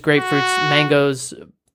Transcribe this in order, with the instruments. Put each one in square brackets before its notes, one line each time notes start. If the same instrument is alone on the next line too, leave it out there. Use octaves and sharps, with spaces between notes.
[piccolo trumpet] F#4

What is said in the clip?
grapefruits, mangoes,